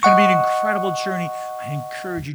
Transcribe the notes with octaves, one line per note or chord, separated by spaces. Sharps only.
D#5 F#5 C#6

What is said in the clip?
going to be an incredible journey. I encourage you,